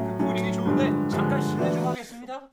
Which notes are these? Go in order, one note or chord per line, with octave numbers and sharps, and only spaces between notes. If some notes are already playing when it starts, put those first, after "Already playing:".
Already playing: A2 F#3 A3 C#4
A2 F#3 A3 C#4
G2 D3 F3 G#3
G2 D3 F3 G#3
E3 A3 D4 F#4